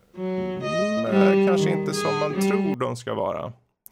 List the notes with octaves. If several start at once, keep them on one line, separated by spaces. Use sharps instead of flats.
F#3
D#5
G3
D#3
G#4
G3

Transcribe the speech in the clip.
mm, är kanske inte som man tror de ska vara.